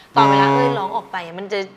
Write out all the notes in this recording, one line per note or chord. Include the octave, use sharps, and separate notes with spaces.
C#3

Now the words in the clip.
ตอนเวลาเอ้ยร้องออกไปมันจะ